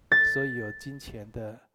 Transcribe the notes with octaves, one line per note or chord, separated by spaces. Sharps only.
A6